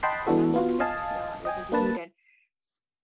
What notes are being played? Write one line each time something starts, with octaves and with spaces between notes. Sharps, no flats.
D#5 F#5 G5 A5 B5 C6
E3 B3 D4 E4 F#4 A4
B3 F4 F#4
D#5 F5 G#5 A5
D#5 G5 G#5
A#3 D4 B4 A5